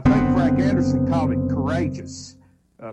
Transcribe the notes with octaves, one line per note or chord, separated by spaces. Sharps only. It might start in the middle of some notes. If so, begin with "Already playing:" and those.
F#1 D3 B3 C4